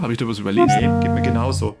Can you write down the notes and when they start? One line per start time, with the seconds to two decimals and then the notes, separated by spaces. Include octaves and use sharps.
0.56 F4
0.67 C#3 F#5
0.81 F#2 D3 F#3 A#3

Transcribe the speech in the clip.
Habe ich da was überlesen? Nee, geht mir genauso.